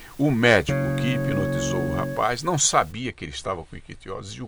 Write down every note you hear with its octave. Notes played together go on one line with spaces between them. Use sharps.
F#1 C#3 C#5